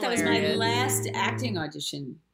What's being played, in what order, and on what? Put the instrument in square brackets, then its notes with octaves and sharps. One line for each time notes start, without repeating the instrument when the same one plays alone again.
[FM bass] G#2 [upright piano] D#3 G3
[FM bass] A2
A2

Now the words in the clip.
That was my last acting audition.